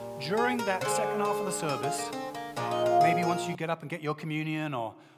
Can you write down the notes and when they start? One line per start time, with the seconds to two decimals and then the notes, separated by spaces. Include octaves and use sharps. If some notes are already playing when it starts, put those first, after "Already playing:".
Already playing: A#2 G3
0.37 G#4
0.59 A#4
0.81 D3 G#3 C5
1.25 C5
1.69 G#4
1.83 F4
1.98 A#3
2.13 C4
2.35 A#3
2.57 A#2 F3 G#3 D4
2.71 D#4
2.86 F4
3.01 G#4
3.23 A#4